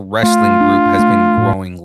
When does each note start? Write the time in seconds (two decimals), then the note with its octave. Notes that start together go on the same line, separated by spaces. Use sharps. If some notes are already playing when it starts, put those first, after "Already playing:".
0.23 A3 F4
0.60 D4
0.99 A3
1.37 A2